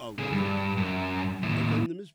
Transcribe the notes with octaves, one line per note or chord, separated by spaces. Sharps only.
D3 G#4
G2
F#2
D#2 A2